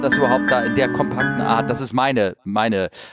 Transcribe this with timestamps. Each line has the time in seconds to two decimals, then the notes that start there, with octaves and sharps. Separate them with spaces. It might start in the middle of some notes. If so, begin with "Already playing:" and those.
Already playing: B3 D4
0.12 G#3 G6 A6
0.30 D4
0.48 D4 G6 A6
0.66 D4
0.83 B2
1.02 G#3
1.20 C#3 F#6 G#6
1.38 A3
1.56 C#3